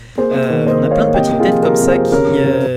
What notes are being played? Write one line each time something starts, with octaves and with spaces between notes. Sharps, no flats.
A#3 G#4 C5
A#3
D#3
A#3 C5 D#5
A#3
C#5 F5
A#3
C3 D#5 G5
A#3
F4 G#4
F3
C3 G4 A#4
C3
G#4 C5
C3
C#3 A#4 C#5
C#3
C#3